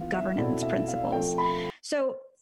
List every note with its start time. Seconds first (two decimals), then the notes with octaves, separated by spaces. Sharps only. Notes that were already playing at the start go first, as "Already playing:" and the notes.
Already playing: E3 B3 F4 F5
0.13 E5
0.38 B2 A3 C4 E4 D5
0.63 E5
0.88 F5
1.12 F3 A3 C4 G5
1.38 B5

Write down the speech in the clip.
governance principles. So